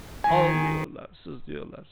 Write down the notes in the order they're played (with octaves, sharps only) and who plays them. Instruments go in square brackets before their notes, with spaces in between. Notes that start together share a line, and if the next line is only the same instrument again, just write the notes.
[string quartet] D#3 [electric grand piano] G#5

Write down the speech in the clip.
ağlıyorlar, sızlıyorlar.